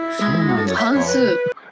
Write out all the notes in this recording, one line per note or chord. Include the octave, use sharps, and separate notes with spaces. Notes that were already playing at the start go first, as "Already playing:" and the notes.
Already playing: E4
F#4
A4
C#5
E5
C#5
B4